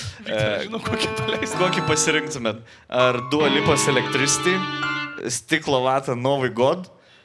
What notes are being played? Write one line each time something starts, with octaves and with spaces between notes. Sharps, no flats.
A3
D#3 C4 F#4 A5 E6
C6 C#6
C#3 F#3 G#3 D#4 F#4 B5
A4 B4 C#6
D4 A4 D5
C6 F6